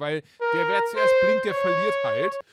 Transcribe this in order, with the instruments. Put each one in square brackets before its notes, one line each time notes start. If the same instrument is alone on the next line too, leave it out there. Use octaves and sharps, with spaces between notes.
[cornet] A#4
C5
C#5